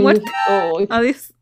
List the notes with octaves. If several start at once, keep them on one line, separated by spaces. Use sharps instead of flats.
G5 A5 A#5 E6